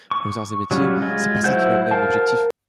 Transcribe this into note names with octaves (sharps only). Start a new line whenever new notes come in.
C#6
F#3 G3 C#4 F4
G#3 F4
F#3 E4 C5 F#5 G6
A#4 F5 A5